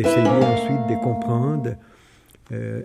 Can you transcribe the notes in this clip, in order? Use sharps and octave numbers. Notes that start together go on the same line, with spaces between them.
E4 B4 E5
C3 A#3 C#4
A3 A#3 F5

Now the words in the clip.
essayé ensuite de comprendre. Euh,